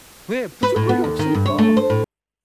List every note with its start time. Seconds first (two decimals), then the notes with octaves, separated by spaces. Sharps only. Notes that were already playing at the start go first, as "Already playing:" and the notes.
0.63 B4
0.76 A2
0.89 B3
1.04 D#2
1.19 D#3
1.34 G2
1.46 C#5
1.58 A3
1.77 C5
1.90 A2